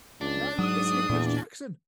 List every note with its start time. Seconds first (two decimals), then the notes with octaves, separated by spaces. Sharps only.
0.21 C#2 D4
0.59 G#2 F#3 D#6
1.10 E2 A#2